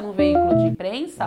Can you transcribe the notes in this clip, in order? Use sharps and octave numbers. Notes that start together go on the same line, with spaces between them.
E2 D4 D5
F4 F5
B2 A3 E4 E5